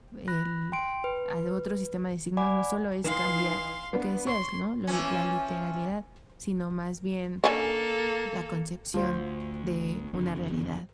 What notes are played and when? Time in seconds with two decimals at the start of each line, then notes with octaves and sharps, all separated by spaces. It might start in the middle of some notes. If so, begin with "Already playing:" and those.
0.28 B5 F#6 A#6
0.72 G5 C6 D7
1.04 B4
2.37 D5 F#5 G#5 B5 D6
3.04 E3 D#4 F5 C6
3.93 B3 D4 B4
4.26 C#5 C6 C#6
4.87 E3 F3 C#4
7.44 D3 A#3 C#4 D4 A4
8.94 D2 F4 C5
10.13 F#1 F2 D3